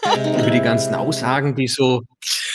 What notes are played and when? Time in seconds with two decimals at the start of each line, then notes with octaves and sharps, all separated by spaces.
0.05 G#3
0.15 C3
0.24 D#4
0.34 D#3
0.43 E4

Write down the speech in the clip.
über die ganzen Aussagen, die so,